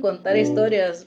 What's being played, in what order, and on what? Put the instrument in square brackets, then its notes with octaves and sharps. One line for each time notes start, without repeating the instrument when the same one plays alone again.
[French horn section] B2 D4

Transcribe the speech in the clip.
contar historias.